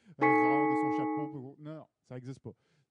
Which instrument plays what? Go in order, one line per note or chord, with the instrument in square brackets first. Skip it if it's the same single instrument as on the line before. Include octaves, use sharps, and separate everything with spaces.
[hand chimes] D#4 A4 G#5 C#6 B6 C#7